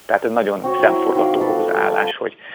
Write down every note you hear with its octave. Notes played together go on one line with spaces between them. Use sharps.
C4 F#4 C#5
F#3 E4
D#3 F#4 F5 D6
F3 A4 B4 A5
G3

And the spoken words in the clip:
Tehát ez nagyon szemforgató hozzáállás, hogy